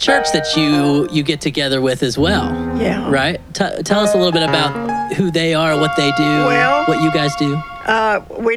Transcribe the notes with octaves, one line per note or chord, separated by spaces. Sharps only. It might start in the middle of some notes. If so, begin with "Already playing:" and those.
A#4 D#5 F#5 G5
D4
F3
E2 C4
G#3
D#5
G#5
C#3
A#3
G#5
F5 C#6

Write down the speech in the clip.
church that you you get together with as well. Yeah. Right? T- tell us a little bit about who they are, what they do, Well- what you guys do. Uh, we